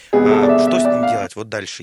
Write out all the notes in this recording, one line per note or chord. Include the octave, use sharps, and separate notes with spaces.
E2 C3 G#3 B3 G#4
A4
D5
E5
E5
D5
F5